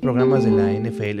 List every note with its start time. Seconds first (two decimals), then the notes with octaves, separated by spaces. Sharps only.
0.03 B3
0.19 G4
0.36 A3
0.52 G4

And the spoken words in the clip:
programas de la NFL,